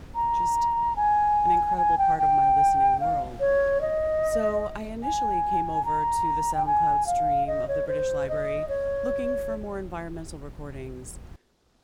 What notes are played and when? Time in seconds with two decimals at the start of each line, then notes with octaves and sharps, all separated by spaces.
0.15 A#5
0.96 G#5
1.78 G#5
1.98 G5
2.19 G5
3.00 F5
3.40 C#5
3.81 D#5
5.03 G#5
5.85 A#5
6.54 G5
6.66 G#5
7.07 F5
7.47 D#5
7.68 C#5
7.88 C5
8.29 D#5
8.69 C#5